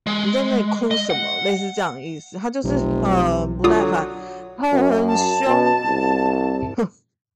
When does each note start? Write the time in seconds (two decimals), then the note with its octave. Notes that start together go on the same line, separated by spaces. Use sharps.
0.07 G#3
0.91 D#5
1.10 F#5
2.64 F1 B1 C3
3.64 D3 F#3 F4 D6 D#6
4.72 F#2
5.08 A5
5.47 B2
5.85 C2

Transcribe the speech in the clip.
你在那里哭什么，类似这样的意思。他就是很不耐烦，他很凶，哼